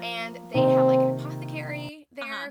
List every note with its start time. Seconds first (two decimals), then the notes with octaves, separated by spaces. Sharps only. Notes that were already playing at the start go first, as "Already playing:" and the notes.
Already playing: F3 A#3 F4
0.55 C3 D#3 A#3 C4 D#4